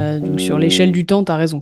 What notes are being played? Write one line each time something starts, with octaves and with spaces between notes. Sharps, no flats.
F#2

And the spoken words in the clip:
Euh, donc sur l'échelle du temps, tu as raison.